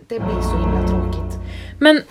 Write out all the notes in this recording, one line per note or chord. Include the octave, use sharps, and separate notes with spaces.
A#1 F2 F#3 A3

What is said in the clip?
det blir så himla tråkigt. Men